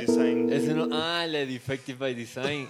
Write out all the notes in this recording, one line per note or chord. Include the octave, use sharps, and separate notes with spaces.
B3 E4 A4 A#4